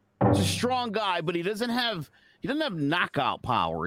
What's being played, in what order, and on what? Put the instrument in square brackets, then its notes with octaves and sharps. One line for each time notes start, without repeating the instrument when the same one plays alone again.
[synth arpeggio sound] G2 B2 E3 F#3 B3 C4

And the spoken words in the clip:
He's a strong guy, but he doesn't have he doesn't have knockout power.